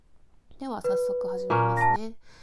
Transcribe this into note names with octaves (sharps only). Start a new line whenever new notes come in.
B4
A#2 A#3 C#4
A5 A#6